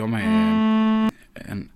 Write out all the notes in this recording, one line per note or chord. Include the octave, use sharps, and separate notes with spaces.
A3